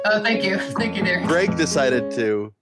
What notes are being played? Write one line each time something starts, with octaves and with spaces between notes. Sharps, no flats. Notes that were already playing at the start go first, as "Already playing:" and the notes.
Already playing: C#5
G#3
C#4
C#4
F2
F2
F2
F2
G#3
C#4